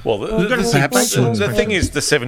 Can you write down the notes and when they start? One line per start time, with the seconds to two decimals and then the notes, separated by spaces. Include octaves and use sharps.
0.31 A3
0.61 A#3
0.91 B3
1.22 A#3
1.52 G#3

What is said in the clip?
Well, the, you've got to the- see perhaps, facial the, the thing is, the Seven